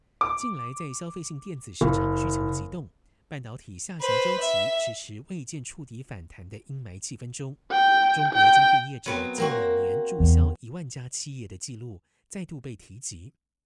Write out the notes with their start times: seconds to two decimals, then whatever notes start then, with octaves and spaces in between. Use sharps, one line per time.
0.21 D6
1.81 F#1
4.00 B4 C5
4.40 E5
7.72 G5
8.34 G5
9.06 F#3 B3 C4
9.38 A#3 C4 F#4
10.20 E2